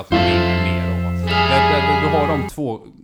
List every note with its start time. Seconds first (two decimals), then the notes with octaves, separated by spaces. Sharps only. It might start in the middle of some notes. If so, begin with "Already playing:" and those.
0.12 F2 F4 C5 E5 A5
1.27 G3 G#4 E5 F5